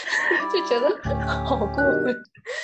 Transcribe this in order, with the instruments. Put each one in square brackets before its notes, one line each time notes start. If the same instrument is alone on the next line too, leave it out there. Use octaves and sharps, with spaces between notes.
[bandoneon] G3 E4 D5 [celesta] D6
[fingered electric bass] D2 A2 [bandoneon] A3 C#4 G4
[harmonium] G2 B2 D#3 [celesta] F#6